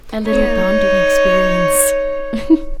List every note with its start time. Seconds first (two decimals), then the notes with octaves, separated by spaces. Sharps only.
0.23 D#4 C#5